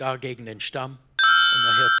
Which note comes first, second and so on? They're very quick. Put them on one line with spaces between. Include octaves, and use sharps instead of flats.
G6 E6 F6